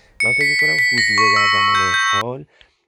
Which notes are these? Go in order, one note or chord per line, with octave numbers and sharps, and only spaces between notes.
C#7
B6
B6
B6
A#6
C#6
E6
G6
G6